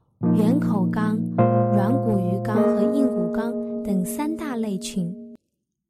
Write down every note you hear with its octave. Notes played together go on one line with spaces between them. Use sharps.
A#2 F3 A#3 D#4
A#2 G#3 F4 C5 F5
A#3 G#4 D#5